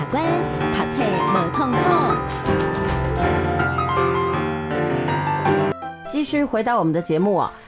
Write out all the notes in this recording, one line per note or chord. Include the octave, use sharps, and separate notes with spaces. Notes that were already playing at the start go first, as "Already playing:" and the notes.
Already playing: F1
D#2 D3
D#2
D3 F3
A#5
C6
D6
F1 D#6
D6
D#2 D3 F3 C6
D6
F1 D#6
F2 D#3 G3
F1
D#2 D3 F3
C2 F6
D#6
C6
C3 F3 D6
C6
D#2
D3 F3
G1 A#5
A5
G2 D#3 G3 G5